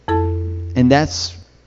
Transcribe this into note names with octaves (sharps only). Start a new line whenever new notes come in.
F2 E4 A4 A5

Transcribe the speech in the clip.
And that's